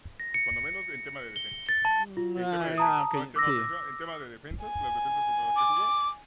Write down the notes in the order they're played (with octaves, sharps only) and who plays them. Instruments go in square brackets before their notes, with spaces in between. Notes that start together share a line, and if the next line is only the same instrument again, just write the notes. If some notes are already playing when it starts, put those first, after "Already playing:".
[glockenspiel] A#6
C#7
G7
A6
A5
[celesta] F4
A5 A#5 D#6
D6 E6 A#6
[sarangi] G#5
[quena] D6